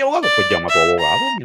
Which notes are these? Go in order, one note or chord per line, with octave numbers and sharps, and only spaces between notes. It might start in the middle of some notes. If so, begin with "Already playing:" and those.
D5
E5
A#5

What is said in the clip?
abogado. Pues llama a tu abogado. mi